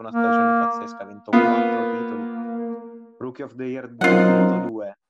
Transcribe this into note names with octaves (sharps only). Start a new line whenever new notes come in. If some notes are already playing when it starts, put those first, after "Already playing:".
A#3
A#3 B3 F4
F#3 C4 C#4 D#4 F4 A#4 F#5